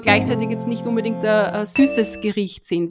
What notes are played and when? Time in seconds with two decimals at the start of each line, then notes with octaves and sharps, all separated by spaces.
0.06 G#1 G#2 F3 C4
0.25 C3 A3
1.76 C2 D5 E7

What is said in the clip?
gleichzeitig jetzt nicht unbedingt ein, ein, süßes Gericht sind.